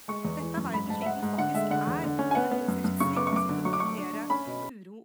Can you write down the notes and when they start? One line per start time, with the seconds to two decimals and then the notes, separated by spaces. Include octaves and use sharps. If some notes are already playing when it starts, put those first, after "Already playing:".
0.08 G#3 C#6
0.25 E2
0.41 E3
0.57 F#2
0.73 G#2 B5
0.89 G#2 A5
1.02 E5
1.06 G#2 F#5
1.23 G#2
1.38 D3 F#5
1.54 G#3 E5
1.71 D3 F#5
1.87 E2
2.04 D3
2.19 C#4
2.31 G#5
2.35 B3 F#5
2.51 B3
2.68 F#2
2.84 F#2
3.00 C#3 C#6
3.17 B3 D6
3.27 C#6
3.32 F#2 D6
3.49 D3
3.65 F#3 C#6
3.73 D6
3.80 A3 C#6
3.98 D4
4.14 D4
4.30 C#4 B5
4.46 B2